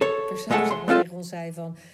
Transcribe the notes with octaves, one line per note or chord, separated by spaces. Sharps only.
A4 C#5
C2 G#3 A3 E5 F#5 A5
C6
G#3 C4 F4 A4